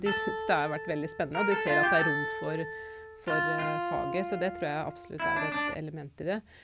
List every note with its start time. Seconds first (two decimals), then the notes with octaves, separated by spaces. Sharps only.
0.06 A4
1.35 A#4
1.51 A4
1.67 F4
1.83 G4
1.99 A4
3.28 F4
3.59 F4
5.20 E4
5.36 D4
5.52 D4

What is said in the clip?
De syns det har vært veldig spennende, og de ser at det er rom for for uh, faget. Så det tror jeg absolutt er et element i det.